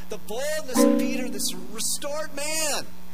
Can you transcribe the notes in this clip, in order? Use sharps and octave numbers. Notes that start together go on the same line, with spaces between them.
A#3 C4 D4 B4 C#5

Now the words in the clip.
The boldness of Peter, this restored man